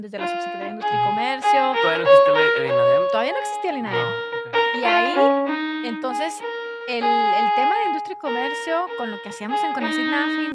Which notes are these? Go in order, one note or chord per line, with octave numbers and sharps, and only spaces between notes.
F4
G#4
G#4
A#4
C#5
A#4
C#5
G#4
A#4
A#4
F4
C#4
D#4
G#4
A#4
G#4
A#4
A#4
G#4
D#4